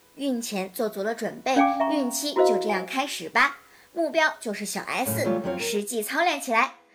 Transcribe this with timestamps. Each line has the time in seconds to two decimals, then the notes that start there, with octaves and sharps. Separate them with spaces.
1.56 C#4 D5 F5 G5 G#5 D6
1.80 E5 A#5 C#6
2.36 E4 F#4 A#4 C5 D#5 F5
2.69 G#5
5.06 F#2 A2 C#3
5.24 E3 F#3 G3 A3 F4 C#5
5.44 F2 F#3 C4 C#5 F5
5.60 A#4